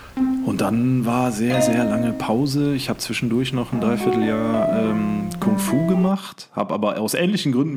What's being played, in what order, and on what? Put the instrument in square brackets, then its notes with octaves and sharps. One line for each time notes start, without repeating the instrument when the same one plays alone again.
[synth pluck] C4
[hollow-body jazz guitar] C4 D#4 [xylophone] D#5 F5
[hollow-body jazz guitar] G#2
F#4
D4
E5
G3
F3
G3
E4
G4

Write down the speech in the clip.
und dann war sehr, sehr lange Pause. Ich habe zwischendurch noch ein Dreivierteljahr ähm, Kung Fu gemacht, habe aber aus ähnlichen Gründen